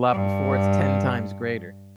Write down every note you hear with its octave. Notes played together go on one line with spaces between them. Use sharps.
G2